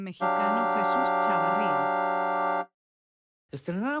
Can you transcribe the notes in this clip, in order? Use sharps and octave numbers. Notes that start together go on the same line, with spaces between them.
F#3 D4 G4 F5